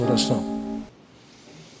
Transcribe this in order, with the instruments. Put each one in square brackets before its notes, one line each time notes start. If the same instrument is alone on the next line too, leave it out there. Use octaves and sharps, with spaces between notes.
[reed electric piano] A3 C#4 G4 D#5 G#5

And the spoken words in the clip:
oração.